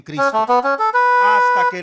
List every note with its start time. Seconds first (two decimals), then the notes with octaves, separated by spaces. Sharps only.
0.18 C#4
0.33 A3
0.48 B3
0.64 C#4
0.79 A4
0.94 B4